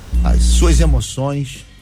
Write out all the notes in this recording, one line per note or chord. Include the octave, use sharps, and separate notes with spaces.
A#1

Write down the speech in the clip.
As suas emoções,